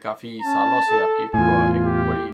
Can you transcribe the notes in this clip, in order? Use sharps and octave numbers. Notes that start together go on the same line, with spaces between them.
C#4 A5
A4
E2 A2 F4 G#5
G4